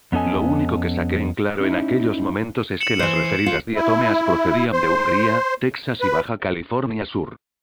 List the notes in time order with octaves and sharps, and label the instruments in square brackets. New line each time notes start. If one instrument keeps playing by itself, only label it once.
[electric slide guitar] F2 B3 C#4 A4 D#5 G#5
C#4 D#4 E4
[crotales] C#7 E7 F#7
[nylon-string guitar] E3 C5
[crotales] C7
[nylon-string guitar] F4
[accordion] E4
C5
B4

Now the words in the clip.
Lo único que saqué en claro en aquellos momentos es que las referidas diatómeas procedían de Hungría, Texas y Baja California Sur.